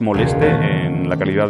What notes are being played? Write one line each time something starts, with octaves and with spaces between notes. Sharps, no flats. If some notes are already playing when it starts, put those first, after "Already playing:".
E1 C#2 A#2
D#3 A3 B3 C#4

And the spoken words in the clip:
moleste en la calidad